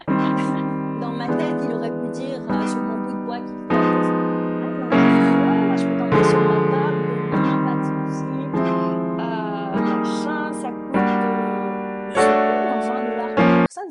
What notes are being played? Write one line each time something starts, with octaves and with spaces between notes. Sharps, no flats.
D#3 G3 C4
E3 G#3 B3 D4
G3 B3 D#4
F3 G#3 B3 D#4
C#3 F#3 A#3 C#4 E4
D3 F3 G#3
D#3 G3 C4
F3 G#3 C4 E4
G3 A#3 D#4 G#4
G3 A#3 D4 F#4
A3 D4 F#4 A4 C#5
F3 A#3 C#4